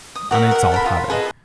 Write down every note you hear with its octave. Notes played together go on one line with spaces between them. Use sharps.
D#6
F#4 A#4 E5 F#5
A#4 F#5
A4 A#4 B5
F4
G#4 A4 B4 D#5